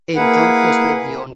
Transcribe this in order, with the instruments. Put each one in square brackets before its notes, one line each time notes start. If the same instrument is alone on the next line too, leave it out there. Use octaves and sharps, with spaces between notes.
[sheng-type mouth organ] A#3 E4 G#4 B4 F#5